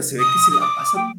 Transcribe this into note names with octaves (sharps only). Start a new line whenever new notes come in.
D#6
D#6
D6
G5